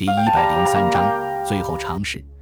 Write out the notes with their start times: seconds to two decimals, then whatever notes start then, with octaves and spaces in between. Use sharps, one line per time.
0.08 F5
0.17 G5
0.26 A5
0.36 G3 A#5
0.56 G3
0.65 A#5
0.75 A#3
0.94 A#3 G5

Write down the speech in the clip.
第一百零三章最后尝试。